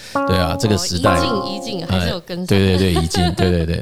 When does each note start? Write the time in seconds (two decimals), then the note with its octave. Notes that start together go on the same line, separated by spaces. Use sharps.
0.15 C#4
1.06 C4 C#4 F4